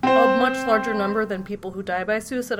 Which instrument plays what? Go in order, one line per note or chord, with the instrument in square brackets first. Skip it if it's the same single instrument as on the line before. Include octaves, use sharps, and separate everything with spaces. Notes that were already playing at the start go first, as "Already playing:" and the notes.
[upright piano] C4 C5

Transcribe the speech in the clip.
a, much larger number than people who die by suicide.